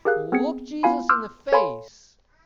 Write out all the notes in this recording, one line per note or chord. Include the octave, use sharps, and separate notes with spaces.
G4 G#4 A#4 F5 F#6
B3 C4 G#4 G#6 C#7
B3 E4 F4 F5 G#5 B5
C6 D6 E6 F6 G6
A4 C#5 F5 G#5 B5 C6